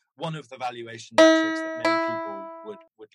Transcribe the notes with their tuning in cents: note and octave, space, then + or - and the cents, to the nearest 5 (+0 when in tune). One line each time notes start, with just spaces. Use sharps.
E4 -45
E4 +0